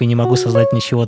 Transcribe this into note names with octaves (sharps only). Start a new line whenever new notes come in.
F#4
C#5